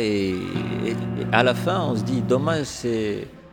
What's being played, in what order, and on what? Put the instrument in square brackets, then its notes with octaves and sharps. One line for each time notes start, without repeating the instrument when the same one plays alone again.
[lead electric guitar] A#2 F#3